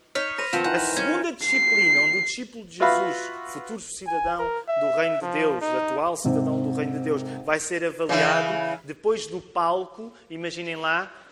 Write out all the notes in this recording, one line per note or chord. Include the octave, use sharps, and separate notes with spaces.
D#4 C#5 F6 B6
C5 B5 C6 A#6 D#7 F7
D#3 F3 B3 C4 F4 E7
D#3 E3 F#5 G6
C#4 G#6
C7
F4 F#4 B4 E5 F5 B5
G#5
A#4
E5
F3
D#4
G#2 C3
C#3 E3 E4